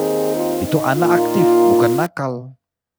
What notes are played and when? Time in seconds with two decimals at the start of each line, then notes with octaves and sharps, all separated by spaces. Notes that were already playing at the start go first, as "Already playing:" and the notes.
Already playing: D#2 D#3 C4 D#4 G#4
0.36 F4
0.66 D#4
0.96 A#2 A#3 D#4 F4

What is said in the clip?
Itu anak aktif, bukan nakal.